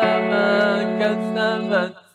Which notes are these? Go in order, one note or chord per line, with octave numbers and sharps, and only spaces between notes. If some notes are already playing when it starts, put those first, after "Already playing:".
F#3 A3 F#4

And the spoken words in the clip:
ما كسبت